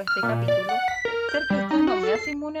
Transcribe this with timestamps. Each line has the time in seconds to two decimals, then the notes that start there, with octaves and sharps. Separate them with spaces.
0.07 F6
0.23 A#2
0.48 D5
0.69 F#5
0.88 B6
1.05 A#4
1.29 G6
1.50 G3
1.71 D#4
1.87 F#4
2.03 A4
2.15 C7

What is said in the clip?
este capítulo, ¿Ser cristiano me hace inmune